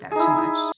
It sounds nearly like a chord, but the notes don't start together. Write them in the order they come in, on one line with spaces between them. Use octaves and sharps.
G#4 D#4 E4